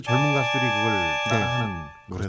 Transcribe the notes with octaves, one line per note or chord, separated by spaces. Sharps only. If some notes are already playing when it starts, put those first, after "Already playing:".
D5 G#5 A5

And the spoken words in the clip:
젊은 가수들이 그걸 따라하는 노래도